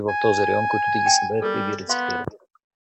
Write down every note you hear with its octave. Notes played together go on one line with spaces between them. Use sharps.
G#5
G5
G3 A4 A#4
B3 F5 C6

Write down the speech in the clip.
в този район, които да ги съберат и да ги рециклират?